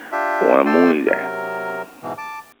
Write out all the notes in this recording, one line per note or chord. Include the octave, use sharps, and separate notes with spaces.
D4 F4 G4 E5
A3 A4 D5 G5 C6
C3 F#3 A#4
G#2 B2 E3
A5 D6